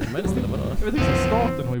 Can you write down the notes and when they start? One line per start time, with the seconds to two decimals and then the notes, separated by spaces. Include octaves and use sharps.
0.25 D2 G#2 F#3 G3
0.98 C2 F#2 D3 E3 F3 B3 C4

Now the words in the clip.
som helst eller vadå? Jag tänker så här, staten har ju